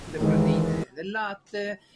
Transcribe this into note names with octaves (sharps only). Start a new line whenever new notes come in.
D#2 D#3 E3 G#3